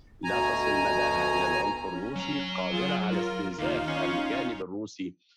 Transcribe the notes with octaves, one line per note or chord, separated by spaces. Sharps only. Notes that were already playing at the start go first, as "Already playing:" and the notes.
D2 B2 G#5 A#5
C#4
F#3 A#5
F4 G#4
F4 A#4
D#2 D#4 F4 F5
C#4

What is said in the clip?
لا تصل مداها إلى العمق الروسي قادرة على استنزاف الجانب الروسي